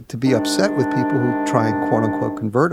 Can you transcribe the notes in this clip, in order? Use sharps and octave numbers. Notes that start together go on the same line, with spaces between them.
C3 D#3 G#3 D4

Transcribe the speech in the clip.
to be upset with people who try and quote unquote convert